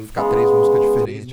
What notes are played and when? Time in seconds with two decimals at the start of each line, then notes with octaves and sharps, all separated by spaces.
0.16 C#3 G#3 B3